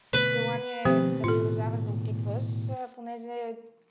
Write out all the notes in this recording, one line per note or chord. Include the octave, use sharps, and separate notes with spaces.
B2 D3 A3 B4
B2 D#3 F3 A3 C4 G4 C5
A2 F4 A4